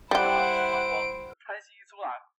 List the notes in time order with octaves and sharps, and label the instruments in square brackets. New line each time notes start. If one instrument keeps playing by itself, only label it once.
[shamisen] G3 G4 [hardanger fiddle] E4 C5 [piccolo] F#5 [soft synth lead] D7